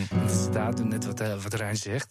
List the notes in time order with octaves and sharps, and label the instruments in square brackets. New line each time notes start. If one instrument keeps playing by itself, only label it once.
[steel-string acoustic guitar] G2 B2 F#3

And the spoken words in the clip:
En het is inderdaad net wat, uh, wat Rijn zegt.